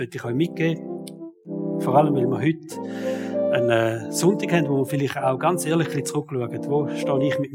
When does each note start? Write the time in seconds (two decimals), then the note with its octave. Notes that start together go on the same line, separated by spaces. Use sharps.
0.23 E3 G3 C4 A4
0.55 G4
0.86 F4
1.16 E4
1.48 E3 G3 D4
2.71 A2 G3 C4 A#4
3.02 C5
3.32 D5
3.94 E3 A3 D4
4.57 C5
4.88 C5
5.18 D3 F3 C4 D5
5.49 C5
5.80 A#4
6.42 E3 A#3 D4
7.03 C5